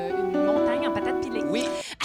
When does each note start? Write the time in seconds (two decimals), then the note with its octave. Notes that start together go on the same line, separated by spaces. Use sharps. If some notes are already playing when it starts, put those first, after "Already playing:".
Already playing: G4
0.10 F#4
0.34 D4
0.56 E4
0.78 E4
1.02 F#4
1.25 F#4
1.35 D4
1.48 D4
1.58 E4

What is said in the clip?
une montagne en patates pilées. Oui,